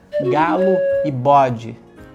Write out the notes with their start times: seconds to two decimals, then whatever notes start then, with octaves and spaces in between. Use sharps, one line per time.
0.12 D5
0.23 F#4
0.35 D#4
0.46 D#4
0.57 C#5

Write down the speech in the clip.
galo e bode.